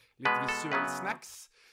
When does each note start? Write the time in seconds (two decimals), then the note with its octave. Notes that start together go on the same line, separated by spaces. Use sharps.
0.25 B2 G#3 B3 B4
0.48 A4
0.72 F#2 C#3 F#3 B3 B4